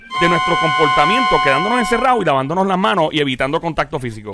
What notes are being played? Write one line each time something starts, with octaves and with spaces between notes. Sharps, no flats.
F#5 C6